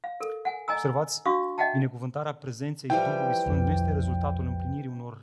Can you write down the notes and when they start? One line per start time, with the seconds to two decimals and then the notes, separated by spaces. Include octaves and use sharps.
0.04 F5
0.20 A4 A#4
0.45 F#5 G#5
0.68 D#5 G#5 A#5 E6
1.25 D4 F#4 F5 C#6 D#6
1.58 D#5 E5 F#5 G5 A5
2.90 E3 F3 G3 G5
3.46 B1 F2